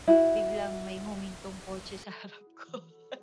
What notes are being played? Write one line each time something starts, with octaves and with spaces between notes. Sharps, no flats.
E4 F#4